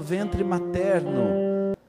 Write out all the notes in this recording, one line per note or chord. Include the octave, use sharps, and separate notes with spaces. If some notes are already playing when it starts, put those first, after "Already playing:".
F3
G3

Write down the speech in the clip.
ventre materno.